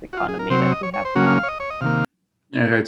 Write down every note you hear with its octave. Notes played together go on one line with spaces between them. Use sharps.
F#4
F4
G#4
A#4
C3 F#3 C4 C5
C#5
D#5
C#5
C#5
C5
C#3 F#3 A#3 C#4 F#4
F5
F5
C#5
D#5
C#5
D#5
C3 D#3 A#3 F5